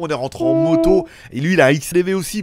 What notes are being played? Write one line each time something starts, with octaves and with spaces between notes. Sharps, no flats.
E4